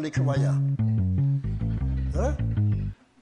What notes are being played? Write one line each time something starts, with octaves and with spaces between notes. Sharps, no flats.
C3
C#3
A2
F#2
C#3
G#1
A1
C2
C#2
A1
G#2
G1